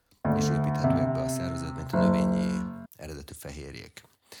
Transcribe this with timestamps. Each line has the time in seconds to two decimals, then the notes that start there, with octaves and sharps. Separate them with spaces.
0.25 D2
0.84 C3
1.93 F#1